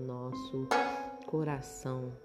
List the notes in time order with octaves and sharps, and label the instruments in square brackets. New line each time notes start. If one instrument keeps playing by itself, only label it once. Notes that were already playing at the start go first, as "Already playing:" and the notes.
[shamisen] B3 C#4